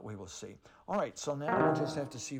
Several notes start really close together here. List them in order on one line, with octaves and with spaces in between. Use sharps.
A#3 F#3 C3 D#3 E3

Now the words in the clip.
we will see. All right, so now we'll just have to see